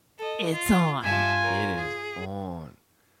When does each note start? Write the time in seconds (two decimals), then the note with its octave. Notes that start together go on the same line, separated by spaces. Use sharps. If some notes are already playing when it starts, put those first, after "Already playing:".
0.18 A4 D#5
0.51 F4
1.03 G2 F4 E5 G#5 A5
1.43 A#4 C#5
1.76 G#4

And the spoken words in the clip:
It's on. It is on.